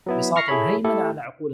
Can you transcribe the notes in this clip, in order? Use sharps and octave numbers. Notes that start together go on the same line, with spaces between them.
F#3 B3 E4
C#6 F6 A#6 C7 C#7
E4 G#4 A4 C#5 B5
A3 E4 G4 A4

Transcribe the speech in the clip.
بساط الهيمنة على عقول